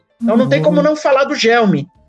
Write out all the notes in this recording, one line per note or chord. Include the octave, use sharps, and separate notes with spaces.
A#3
A3
C#3
D#3
F3